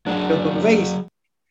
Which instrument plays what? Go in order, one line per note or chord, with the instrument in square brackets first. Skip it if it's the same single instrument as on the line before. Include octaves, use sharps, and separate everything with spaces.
[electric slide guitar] F#3 F#4 G#4 [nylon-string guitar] G#3 D4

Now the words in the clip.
lo turbéis.